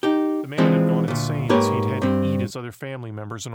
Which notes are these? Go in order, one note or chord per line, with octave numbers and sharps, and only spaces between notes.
D#4 G4
E3 F3 G#3 C4 D4
D2 A#2
G#2 A#3 G4 B4 C#5
G2 C4